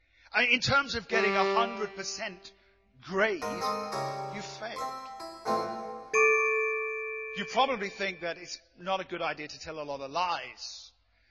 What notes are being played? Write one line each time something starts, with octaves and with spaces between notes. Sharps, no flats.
G3
G#2 G#3 A#4 D#5
C4 G#4 A4 D#5 C6 D#6
C#3 G3 E4 C#5 A#5
C4 E5 C6
E4
F2 A2 E3 A3 C4 F4
A4 C#6 D6 A6 D7 D#7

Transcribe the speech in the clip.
In terms of getting a hundred percent grade, you failed. You probably think that it's not a good idea to tell a lot of lies.